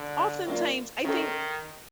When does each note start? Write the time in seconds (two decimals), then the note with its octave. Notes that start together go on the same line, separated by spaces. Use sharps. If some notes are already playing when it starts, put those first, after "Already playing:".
Already playing: D3
0.47 F#3 A#3 D4 F4
1.04 D#3 C#4 F#4 A4